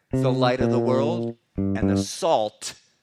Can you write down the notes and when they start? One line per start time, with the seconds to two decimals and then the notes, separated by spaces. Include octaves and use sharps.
0.13 C3
0.61 A#2
1.58 G2
1.82 G2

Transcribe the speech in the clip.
the light of the world and the salt